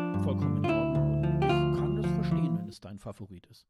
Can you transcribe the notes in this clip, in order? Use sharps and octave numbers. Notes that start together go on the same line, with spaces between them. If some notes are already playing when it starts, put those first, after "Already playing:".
Already playing: F3 D4
G2
D3
F4
D2 E4
D2
F3
G4
D2 F4
D2
F3
E3